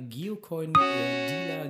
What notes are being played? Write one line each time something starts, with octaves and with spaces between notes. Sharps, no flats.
C#4 F#4 D#6